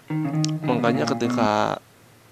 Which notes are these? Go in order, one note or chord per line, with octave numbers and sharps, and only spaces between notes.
D#3
C#3
D#3
D#3
C#3
B2
C#3
A#2
B2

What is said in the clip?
makanya ketika